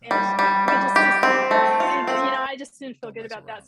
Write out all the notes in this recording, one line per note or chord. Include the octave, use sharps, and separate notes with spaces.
G3
G3
G3
G4
C4
A3
F4
C4